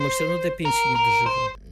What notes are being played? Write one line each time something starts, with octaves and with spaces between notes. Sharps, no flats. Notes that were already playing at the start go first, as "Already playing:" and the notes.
Already playing: C5
A#4
A#4
C5